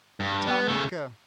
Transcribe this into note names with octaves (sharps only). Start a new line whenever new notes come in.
G2
B3
C#3 A3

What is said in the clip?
Ciao Nick.